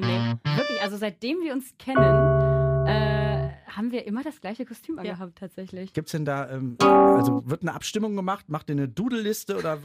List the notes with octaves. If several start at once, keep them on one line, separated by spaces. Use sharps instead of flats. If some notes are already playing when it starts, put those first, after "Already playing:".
A#2
D3
D5
D2 C#3 G4 E5 C#6 F#6
G3 B3 C#4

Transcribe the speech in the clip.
Nee, wirklich. Also seitdem wir uns kennen, äh, haben wir immer das gleiche Kostüm angehabt, tatsächlich. Gibt's denn da, ähm, äh, also wird eine Abstimmung gemacht, macht ihr eine Doodle-Liste oder